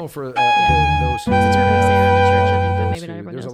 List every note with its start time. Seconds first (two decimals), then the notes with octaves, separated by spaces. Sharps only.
0.36 G#5
0.68 D#2 D3
1.27 F#2 G3 A#3 B4 G5